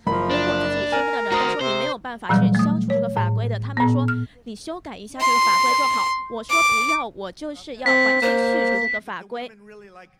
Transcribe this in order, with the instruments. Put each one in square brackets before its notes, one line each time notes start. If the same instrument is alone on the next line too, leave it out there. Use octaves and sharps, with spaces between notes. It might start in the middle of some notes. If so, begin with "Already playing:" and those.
[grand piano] F#1 A#4 B5 [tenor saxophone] F3
[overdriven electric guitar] D4
[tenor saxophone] A#4 [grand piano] G#5
[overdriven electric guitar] F#4 C5 [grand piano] A#5 D#6
[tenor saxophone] C3 [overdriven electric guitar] C5
[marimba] A#2 E3 F#3 G3
A3 D#6
C#5
A2
A#2 B3
F6
[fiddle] C6
D6
[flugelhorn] C4 [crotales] B6
[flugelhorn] A#3 [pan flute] C5